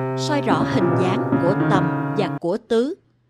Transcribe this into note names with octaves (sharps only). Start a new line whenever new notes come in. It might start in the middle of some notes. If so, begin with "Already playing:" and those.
Already playing: C3
C#3
C#3
C3
A#2
B2
C#3
D3
D#3
C#3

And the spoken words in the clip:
soi rõ hình dáng của tầm và của tứ.